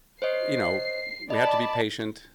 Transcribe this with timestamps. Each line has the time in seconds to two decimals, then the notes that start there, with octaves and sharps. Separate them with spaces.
0.22 C5 C#5 D#5 C7
1.30 D5 D#5 A5 B5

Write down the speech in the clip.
you know we have to be patient.